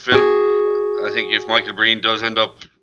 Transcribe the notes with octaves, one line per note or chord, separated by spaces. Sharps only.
F#4 G#4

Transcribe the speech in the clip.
fill. I think if Michael Breen does end up,